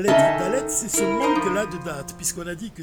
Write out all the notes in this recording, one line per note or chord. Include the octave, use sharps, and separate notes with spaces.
D#3 C#4 A4 D#5 E5 A5
E4 A#4
D#4 A#4 C5
F3